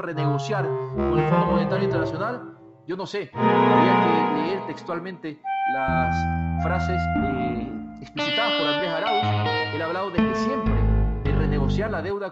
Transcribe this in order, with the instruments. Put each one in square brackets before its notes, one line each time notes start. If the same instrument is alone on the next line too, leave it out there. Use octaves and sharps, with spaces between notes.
[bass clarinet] C#3
C3
C#2
D#3
F3
C2
C3
A2
[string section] B2 F#3 G#3 A3 B3 A#4
[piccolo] G5
[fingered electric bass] E2
[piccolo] F5
[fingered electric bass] A1 A3 D4
[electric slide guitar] D4
F#5
G#2
A#4
[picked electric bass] A3
G#1
G1